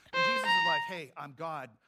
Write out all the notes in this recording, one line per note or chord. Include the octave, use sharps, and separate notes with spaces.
C5
A#5